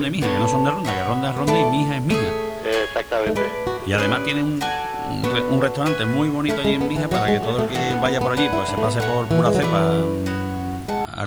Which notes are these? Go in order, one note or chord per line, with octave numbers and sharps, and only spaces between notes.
B3 D4 A4 C#5
B3 F#4 C#5 E5
B3
A3 E4 A4 D5 A5
A3 G#4 C#5 E5 G#5
G#4 C#5 G#5
A3
G#3 E4 B4 D5 A5
F#4
C#4 G#4 B4 D5
F#4 A4 D5 G#5
B3 D4 F#4 A4
F#4 B4 E5 G#5
A3 C#4 E4 A4
G#3
B3
E3
F#3 F#4 A4 C#5
G#3
A3
A3
E3 D4 F#4 A4 C#5
B3
B3
B3
D4 G#4 B4 F#5
E4
D4
A3
B3
A3 F#4 C#5 F#5
E3
G#3
F#3
E3 A3 E4 B4 D5
B3 F#4 C#5
G#3 F#5 A5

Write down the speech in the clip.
de mija, que no son de ronda, que ronda es ronda y mija es mija. Exactamente. Y además tiene un, un, re- un restaurante muy bonito allí en Mija para que todo el que vaya por allí pues se pase por pura cepa mm, a